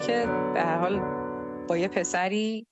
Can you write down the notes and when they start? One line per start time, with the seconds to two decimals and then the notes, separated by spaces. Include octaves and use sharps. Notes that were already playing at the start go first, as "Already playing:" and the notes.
Already playing: D3 F#3 B3 D4 D5
0.23 D3 F#3 B3 D4
0.93 D3 F#3 B3 D4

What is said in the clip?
که به هر حال با یه پسری